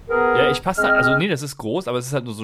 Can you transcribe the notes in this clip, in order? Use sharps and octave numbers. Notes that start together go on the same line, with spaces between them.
B3 G#4 A#4
G#3 C4 D#5 F6